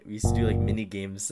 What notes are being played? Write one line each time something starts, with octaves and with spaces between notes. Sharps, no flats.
F#1 A#2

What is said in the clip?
we used to do like mini games